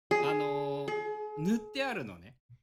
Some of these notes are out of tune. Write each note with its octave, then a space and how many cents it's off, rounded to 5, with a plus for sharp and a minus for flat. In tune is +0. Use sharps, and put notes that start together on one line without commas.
G#4 +10
G#4 +40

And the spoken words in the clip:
あのー塗ってあるのね。